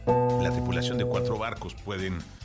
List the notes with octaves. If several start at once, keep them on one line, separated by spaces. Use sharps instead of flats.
B2 A5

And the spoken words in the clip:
la tripulación de cuatro barcos pueden